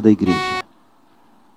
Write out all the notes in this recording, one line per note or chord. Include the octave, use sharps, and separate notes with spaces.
F#4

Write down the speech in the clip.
da igreja.